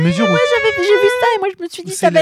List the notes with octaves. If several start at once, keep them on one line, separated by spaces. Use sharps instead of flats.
D5
C#5
B4